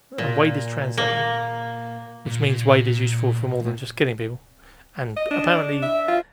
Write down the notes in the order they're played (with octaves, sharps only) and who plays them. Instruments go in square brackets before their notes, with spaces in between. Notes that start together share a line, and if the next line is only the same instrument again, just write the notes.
[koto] A#2
A#3
[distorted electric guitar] A#2
[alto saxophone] D#5
D4
E5
F4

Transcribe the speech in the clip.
And Wade is translating, which means Wade is useful for more than just killing people. And apparently,